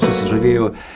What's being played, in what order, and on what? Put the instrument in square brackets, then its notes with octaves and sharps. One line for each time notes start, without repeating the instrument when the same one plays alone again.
[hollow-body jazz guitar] F#3 A3 A#3 F#4 B4